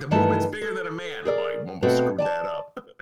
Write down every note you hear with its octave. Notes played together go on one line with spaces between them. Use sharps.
G2 D#3 E3 A3 A5
A4
G#4 A#4 D5
B2 A3 C4 F#4 A4
D5 G#5 A5